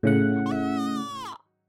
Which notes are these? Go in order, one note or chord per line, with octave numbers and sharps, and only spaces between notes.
A2 C#3 F#5